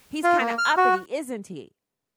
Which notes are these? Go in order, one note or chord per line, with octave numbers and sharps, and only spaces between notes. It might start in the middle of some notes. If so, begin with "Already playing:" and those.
F4
A#3
F6
F#4